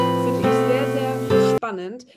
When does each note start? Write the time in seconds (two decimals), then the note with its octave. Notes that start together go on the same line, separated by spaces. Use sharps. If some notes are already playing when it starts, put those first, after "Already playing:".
Already playing: A2 F3 C4 B4
0.42 B2 A3 C4
1.30 C3 G3 C4 A4